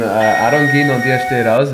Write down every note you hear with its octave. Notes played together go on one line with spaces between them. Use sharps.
F#5 A#6
F#5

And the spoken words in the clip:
äh, Aaron gehen an der Stelle raus,